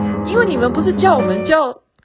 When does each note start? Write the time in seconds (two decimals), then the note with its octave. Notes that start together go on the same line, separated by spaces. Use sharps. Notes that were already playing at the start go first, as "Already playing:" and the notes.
Already playing: E2 G#2
0.13 G#2
0.34 F#3
0.55 E2
0.77 G#2
0.97 G#2
1.18 F#3 D5